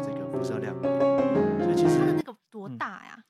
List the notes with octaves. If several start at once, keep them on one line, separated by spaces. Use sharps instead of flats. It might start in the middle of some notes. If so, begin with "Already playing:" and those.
Already playing: C3 D#3 C#4 C#5
C3 F#3
C#4 C#5
C#4 C#5
C4 C5
F#2 D#3 G#3 G#4
F3 F4
F4
D#3 D#4